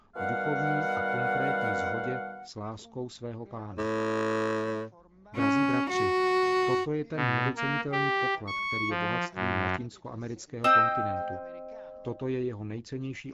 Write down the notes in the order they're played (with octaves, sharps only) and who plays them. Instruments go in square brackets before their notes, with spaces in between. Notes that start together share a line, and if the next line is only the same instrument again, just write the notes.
[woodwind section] B2 D#3 G3 F5 F#5
[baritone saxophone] A2
[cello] C#4
F#4
[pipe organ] B2
A#3
G4
C#6
F3
F#2
[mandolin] C4 D#5 G5 E6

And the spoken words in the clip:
v duchovní a konkrétní zhodě s láskou svého pána. Drazí bratři, toto je ten nedocenitelný poklad, který je bohatstvím latinskoamerického kontinentu. Toto je jeho nejcennější